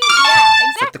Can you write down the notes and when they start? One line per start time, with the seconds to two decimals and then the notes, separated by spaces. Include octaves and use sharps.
0.02 D6
0.10 F6
0.17 C#6
0.25 A5